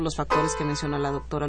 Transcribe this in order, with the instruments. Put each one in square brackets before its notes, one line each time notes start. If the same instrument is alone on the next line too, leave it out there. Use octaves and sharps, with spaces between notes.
[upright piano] A4 B4 C5 B5 C6 D#6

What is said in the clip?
los factores que mencionó la doctora